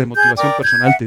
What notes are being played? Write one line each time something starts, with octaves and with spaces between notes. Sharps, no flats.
G#4 G6
A#4 D5 G5 D6
G6 G#6
E5 F#5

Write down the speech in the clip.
de motivación personal te